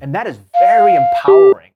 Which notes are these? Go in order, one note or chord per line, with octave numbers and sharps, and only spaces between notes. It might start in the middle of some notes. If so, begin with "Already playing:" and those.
F5
G4